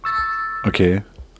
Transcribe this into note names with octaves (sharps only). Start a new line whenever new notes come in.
C#6 E6 A6